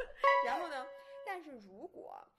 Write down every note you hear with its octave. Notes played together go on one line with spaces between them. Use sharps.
C#5 B5